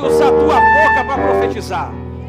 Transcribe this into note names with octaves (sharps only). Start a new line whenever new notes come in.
D#2
A5
G2